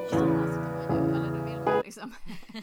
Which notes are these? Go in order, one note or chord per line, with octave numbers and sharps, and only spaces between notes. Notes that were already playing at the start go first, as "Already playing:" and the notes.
Already playing: B4 D5
E2 C#3 E3
E2 C#3 E3
G#3 G#4 B4